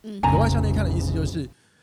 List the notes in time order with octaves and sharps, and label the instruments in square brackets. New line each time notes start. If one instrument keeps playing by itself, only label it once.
[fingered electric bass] F1 A#1 C#3 [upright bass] F2 [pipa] G#5 A#5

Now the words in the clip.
由外向内看的意思就是，